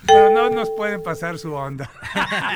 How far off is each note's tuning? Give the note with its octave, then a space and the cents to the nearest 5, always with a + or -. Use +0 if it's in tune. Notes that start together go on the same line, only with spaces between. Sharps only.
A4 +0 G5 +0